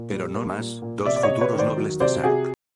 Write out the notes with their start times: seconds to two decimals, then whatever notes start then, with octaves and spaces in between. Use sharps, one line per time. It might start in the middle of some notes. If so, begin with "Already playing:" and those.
Already playing: A#2
0.11 G3
0.34 A#3
0.58 A#2
0.82 A#2
1.05 C3 D5 E5
1.16 D5
1.23 C#5 D#5
1.29 C3
1.41 B4 C#5
1.53 D#3
1.59 C5 D5
1.77 F#3
2.00 C3 C5 D5
2.24 C3 F#4 G#4